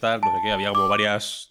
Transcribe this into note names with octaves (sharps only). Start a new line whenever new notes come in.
A5
D6